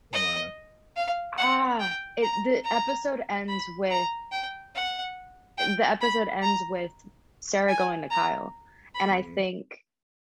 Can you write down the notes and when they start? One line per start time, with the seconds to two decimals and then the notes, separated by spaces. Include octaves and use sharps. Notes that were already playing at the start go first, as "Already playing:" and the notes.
0.13 D#5
0.96 F5
1.38 F#5
1.80 G5
2.22 A#5
2.64 A#5
3.48 B5
3.90 A#5
4.32 G5
4.75 F#5
5.58 G5
6.01 B5
6.42 A#5
7.68 G#5
8.10 A#5
8.95 B5